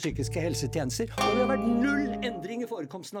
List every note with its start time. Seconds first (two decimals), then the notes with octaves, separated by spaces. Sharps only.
0.10 A1 D3
1.18 C#3 G#3 C4 G4